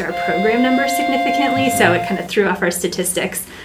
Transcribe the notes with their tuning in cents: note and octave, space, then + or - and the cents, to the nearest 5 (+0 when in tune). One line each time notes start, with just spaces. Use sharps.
C5 +15 F5 +0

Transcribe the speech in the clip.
our program numbers significantly. Mm-hmm. So it kind of threw off our statistics